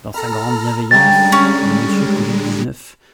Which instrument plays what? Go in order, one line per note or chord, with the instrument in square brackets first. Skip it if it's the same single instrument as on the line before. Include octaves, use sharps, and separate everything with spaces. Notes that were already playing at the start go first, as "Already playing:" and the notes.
[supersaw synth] A4 A#5 F6 [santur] B5
[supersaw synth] D3 G3 G#3 [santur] C#4 G5 A#5 [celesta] A6
[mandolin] C#4 [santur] F5